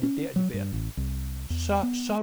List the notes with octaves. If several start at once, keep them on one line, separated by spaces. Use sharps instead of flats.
C#4
F#3
G2
A1
C2
E2
B3